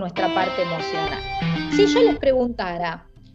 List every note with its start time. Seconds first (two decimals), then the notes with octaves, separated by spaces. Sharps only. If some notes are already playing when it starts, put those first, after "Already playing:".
0.18 E4
0.41 C4
0.80 G4
0.95 G4
1.09 G5
1.42 E3
1.56 D#4
1.73 D4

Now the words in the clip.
nuestra parte emocional. Si yo les preguntara,